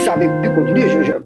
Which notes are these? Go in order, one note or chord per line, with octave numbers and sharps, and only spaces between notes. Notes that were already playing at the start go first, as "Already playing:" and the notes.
Already playing: F4 C5
D#3
B3
G3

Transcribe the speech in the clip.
ça avait pu continuer, je- je-